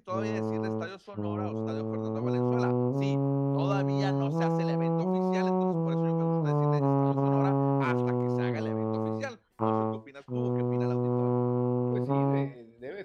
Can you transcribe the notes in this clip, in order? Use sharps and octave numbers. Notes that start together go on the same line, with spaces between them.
A2
G#2
A2
B2
C#3
E3
F#3
E3
D3
C#3
C#3
B2
A2
A2
B2
C#3